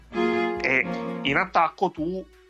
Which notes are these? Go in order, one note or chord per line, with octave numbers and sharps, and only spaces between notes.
F#3 A#3 F4 G#4
F3 A#3 C#4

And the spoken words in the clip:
E in attacco tu,